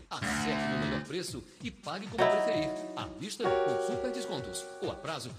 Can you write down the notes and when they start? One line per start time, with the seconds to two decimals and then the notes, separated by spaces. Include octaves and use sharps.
0.22 D2 G2
2.18 F#3 D#4 E4
3.44 F#4 G4 A#4 C#5